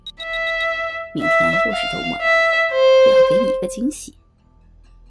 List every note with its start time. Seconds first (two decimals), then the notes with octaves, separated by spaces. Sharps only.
0.22 E5
1.21 E5
1.72 F5
2.21 E5
2.72 C5